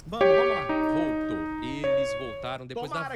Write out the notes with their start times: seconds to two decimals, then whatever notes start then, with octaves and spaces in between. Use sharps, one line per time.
0.21 G4 C#5
0.69 D#4
1.84 C#5